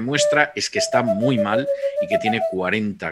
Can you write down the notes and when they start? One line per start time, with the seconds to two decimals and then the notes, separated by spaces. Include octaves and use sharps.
0.17 D5
0.77 E5
0.92 E5
1.07 E5
1.21 D5
1.37 D5
1.52 C#5
1.67 C#5
1.81 C#5
1.96 D5
2.11 E5
2.26 F#5
2.41 E5